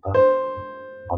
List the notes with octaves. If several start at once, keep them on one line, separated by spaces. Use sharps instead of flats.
C5